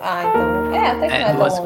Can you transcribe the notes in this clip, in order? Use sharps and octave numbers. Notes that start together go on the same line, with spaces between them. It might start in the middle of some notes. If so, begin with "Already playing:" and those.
A4
D#2 D#3 A#4
D3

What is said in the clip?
Ah, então. É, até que não É, é 2 tão horas e longo.